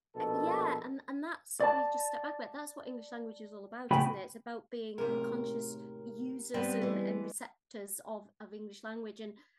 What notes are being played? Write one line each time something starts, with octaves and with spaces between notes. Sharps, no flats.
A#1 B2 A4
D5 A5
C#2 A2 F#4 G5 G#5 B5
D#2 A2 C3 G#3 A#4
G3 B3 C4 D4
E3 G#3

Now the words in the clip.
yeah and and that's if we just step back a bit that's what english language is all about isn't it? It's about being conscious users and and receptors of of english language and